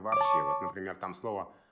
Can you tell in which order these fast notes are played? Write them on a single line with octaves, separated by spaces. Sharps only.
D6 C#5 A5 C#6